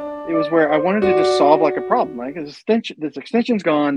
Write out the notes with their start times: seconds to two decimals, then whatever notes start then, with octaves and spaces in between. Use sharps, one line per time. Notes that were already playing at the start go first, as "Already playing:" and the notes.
Already playing: D4
0.33 D5
0.68 C5
1.01 F#4 D5